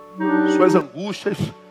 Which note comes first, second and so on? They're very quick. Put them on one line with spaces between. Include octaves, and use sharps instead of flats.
F#3 D#4 G4 D4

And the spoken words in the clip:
suas angústias,